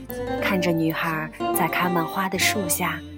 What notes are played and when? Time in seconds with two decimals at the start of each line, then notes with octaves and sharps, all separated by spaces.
0.09 B3
0.27 C4
0.38 D4
1.40 F4
1.54 G4
1.68 F4
1.83 G4
2.41 F4
2.55 D4